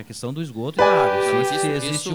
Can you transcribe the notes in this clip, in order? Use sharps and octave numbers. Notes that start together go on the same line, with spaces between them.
G4 B4 D5 G#5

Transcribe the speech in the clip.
a questão do esgoto e da água. Não, se, isso, se existe isso,